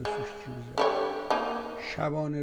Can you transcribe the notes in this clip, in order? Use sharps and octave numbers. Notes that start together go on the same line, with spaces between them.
G#3
D3 G3 C#5
A#3 D#4